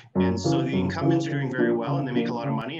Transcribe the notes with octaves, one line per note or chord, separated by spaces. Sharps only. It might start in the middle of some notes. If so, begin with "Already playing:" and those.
F#2
C#3 E3
F#2
C#3 E3
C#3
F3 A#3 D4 F4
C#3
F3 A#3 D4 F4
C#3